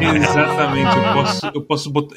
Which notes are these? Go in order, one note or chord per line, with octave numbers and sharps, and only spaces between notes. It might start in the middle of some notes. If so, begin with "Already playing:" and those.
Already playing: F#2 C#3 F3
F#4 A#4
G#2 F#3 A#4 C#5